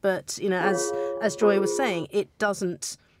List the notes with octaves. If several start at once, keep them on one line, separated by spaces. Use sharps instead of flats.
F4 G#4 C#5 F5
F4 G#4 C5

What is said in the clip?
But you know, as as Joy was saying, it doesn't